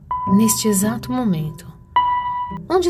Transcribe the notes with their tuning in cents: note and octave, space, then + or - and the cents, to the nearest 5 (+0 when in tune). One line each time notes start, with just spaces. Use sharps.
B5 +20
B5 -5